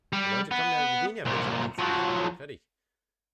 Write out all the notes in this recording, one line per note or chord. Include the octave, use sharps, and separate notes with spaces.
G3
B3
C2 A#2
F3 F#3